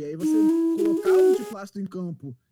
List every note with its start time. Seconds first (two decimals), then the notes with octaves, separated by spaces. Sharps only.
0.21 D#4
0.49 E4
0.78 F#4
0.81 E4
0.97 G#4
1.06 F#4
1.34 G#4